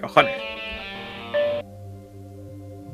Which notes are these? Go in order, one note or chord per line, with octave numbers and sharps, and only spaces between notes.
C4 C#5
A3
A3
G3
A#2
A#2
B3 D5